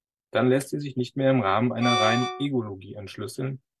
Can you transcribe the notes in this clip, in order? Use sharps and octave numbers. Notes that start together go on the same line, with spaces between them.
F#4 D6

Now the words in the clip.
dann lässt sie sich nicht mehr im Rahmen einer reinen Egologie entschlüsseln,